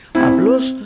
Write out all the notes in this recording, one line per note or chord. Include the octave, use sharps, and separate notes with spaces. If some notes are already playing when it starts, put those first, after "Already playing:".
C4 E4